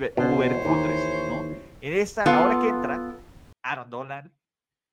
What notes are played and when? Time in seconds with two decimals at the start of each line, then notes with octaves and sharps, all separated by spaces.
0.17 B2 E3 C5 C#5
0.65 D#2
2.26 B3 F4 A4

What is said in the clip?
ubercutres, ¿no? En esta, ahora que entra, Aaron Donald,